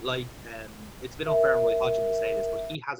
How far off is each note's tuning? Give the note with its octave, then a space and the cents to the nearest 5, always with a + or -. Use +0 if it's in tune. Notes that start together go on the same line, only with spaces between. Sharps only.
A#4 +0 E5 +0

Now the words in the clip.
Like um, it's a bit unfair on Roy Hodgson to say this, but he has